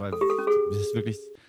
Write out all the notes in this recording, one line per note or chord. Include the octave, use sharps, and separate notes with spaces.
A4
G4
A4
C#4
G#4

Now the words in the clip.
weil es ist wirklich